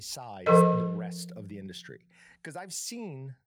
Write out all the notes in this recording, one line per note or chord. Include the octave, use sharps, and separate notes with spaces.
F3 A4 A#4 D#5